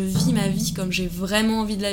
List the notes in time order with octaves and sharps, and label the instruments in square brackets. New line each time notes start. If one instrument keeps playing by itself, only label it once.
[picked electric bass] D#3 F3 A3 A#3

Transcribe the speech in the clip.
vis ma vie comme j'ai vraiment envie de la